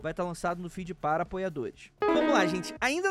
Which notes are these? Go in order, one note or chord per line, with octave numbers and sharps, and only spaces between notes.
G#4
E4
B3
D#4